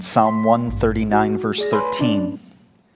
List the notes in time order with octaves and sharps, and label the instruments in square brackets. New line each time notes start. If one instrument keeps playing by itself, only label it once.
[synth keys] C6 B6
A1 G2
F#4
G#4 D5 A#6
B4 C#5 G#5 B5 C6
C#4 D4 D5